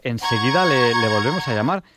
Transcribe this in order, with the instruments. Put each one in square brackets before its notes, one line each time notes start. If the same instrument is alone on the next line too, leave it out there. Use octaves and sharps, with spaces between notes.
[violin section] F#5 A#5 C#6 G#6